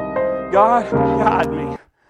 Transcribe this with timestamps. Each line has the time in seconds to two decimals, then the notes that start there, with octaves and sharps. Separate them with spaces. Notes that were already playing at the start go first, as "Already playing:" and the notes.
Already playing: C2 C3 D#3 D#5
0.16 C5
0.54 C5
0.92 D#2 C#3 G3 A#4
1.31 A#4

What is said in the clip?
God, guide me.